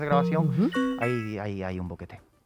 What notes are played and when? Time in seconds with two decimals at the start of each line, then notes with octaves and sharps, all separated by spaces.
0.11 F3 A#4
0.72 C4 B4 C#6 F#6 A#6 F#7
1.01 E6 G#6 B6 C#7 E7